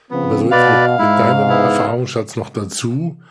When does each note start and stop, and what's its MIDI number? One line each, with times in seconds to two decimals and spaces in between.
0.11 0.47 49
0.11 0.47 53
0.11 0.40 59
0.11 0.47 60
0.52 0.97 47
0.52 0.85 71
0.52 0.85 74
0.52 1.93 77
0.99 1.90 44
0.99 1.32 64
1.49 1.85 59
1.49 1.85 64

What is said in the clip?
Aber so jetzt mit, mit deinem Erfahrungsschatz noch dazu,